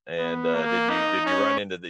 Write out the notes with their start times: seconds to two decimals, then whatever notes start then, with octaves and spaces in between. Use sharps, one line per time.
0.19 B3
0.54 A#3
0.90 D#4
1.26 C#4